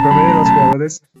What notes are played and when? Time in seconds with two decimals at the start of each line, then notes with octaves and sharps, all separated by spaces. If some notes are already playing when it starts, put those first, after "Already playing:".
Already playing: B2 C#4 A5 A#5
0.11 F#3 B5
0.28 A3 A#5
0.46 B2 A5